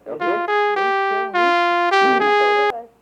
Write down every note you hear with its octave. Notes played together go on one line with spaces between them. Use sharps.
F4
G#4
G4
F4
G4
G#4